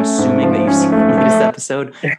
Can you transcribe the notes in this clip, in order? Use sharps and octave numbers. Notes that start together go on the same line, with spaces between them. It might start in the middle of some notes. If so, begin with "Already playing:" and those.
Already playing: A3 C#4
G#2
F3
C#4
A3
A3